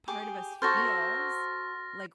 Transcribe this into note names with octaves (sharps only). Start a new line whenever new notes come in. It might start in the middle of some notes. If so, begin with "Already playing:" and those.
G4 G#4 D6
F#4 A4 C5 F6 A6 A#6